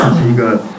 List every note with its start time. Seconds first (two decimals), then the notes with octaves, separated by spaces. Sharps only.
0.03 C3
0.12 E3
0.21 B2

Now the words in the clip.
是一个。